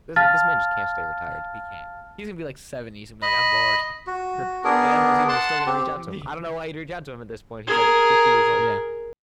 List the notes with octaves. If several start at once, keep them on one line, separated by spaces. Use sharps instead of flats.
F5 A5 F6 A6
D#5 B5
F#4
B3 D4 G#4 A#4
F#5 A5 C6
C4 G4
G#4 A#4